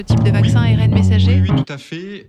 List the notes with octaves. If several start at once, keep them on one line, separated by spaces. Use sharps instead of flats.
D#1 A2
F#2
C3 D#3 G#3